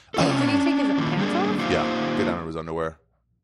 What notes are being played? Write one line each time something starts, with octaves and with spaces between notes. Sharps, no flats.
C#4 F4 A4
C#4 D4
D#3 F3 A#3 E4 F4
G3 A#3 D4 G#4
A#3 D#4 F4 G4 C5 F5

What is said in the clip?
Wait, did he take his pants off? yeah, get down to his underwear.